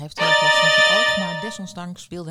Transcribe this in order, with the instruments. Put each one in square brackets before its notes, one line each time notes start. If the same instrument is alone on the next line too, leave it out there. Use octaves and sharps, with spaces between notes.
[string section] D5 D#5 A#5 A6